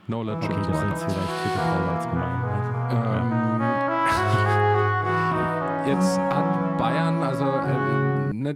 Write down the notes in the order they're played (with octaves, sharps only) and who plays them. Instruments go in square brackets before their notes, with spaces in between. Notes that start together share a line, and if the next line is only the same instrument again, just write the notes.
[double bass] E3
[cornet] D#4
[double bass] E3 [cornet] D#4
[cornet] E4
F#4
[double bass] E3 [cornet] A#3
[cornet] A#3
[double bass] B2
[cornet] B3
G#3
A#3
B3
D#4
C#4
E4
[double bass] G#2 [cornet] F#4
[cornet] G#4
F#4
[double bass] E3 [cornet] F#4
[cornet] D#4
C#4
[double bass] F#3
E3
E3
[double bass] C#3 [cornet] F#4